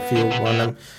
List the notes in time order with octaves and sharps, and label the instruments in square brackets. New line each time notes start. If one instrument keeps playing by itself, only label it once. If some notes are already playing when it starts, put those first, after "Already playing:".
Already playing: [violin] B3
[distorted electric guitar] D3
C3
A2